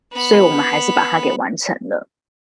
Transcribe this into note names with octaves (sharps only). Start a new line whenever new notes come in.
B3 B5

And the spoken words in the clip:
所以我们还是把它给完成了。